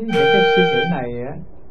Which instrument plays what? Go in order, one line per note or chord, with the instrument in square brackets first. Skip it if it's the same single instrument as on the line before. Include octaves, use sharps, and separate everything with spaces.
[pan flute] A#4 [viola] G5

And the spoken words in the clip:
những cái suy nghĩ này á,